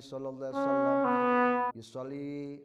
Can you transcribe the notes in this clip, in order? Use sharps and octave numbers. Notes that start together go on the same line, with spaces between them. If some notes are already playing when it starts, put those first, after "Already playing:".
C#4
B3